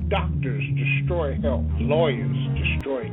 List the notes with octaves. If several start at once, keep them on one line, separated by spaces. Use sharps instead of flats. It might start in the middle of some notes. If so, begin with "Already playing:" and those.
Already playing: D#2 F3
C#3
C#3
D#2
G#3
D#2 A#3
C#3 A#3
C#3
D#2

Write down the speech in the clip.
doctors destroy health, lawyers destroy